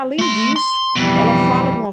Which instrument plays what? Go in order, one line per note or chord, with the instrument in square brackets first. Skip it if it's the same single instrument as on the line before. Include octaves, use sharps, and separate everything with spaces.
[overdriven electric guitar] A3 C6
C6
[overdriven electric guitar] F2 B2 [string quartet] E3 G3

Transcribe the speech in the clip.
além disso, ela fala de uma